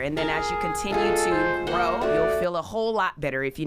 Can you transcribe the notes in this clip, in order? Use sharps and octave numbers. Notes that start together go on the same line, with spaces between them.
G#4 A#4 A5
G#3 F4 G#4 A4
C5
A#3 C5 F#5 C6
A3 F#4 D5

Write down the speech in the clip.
And then as you continue to grow, you'll feel a whole lot better, if you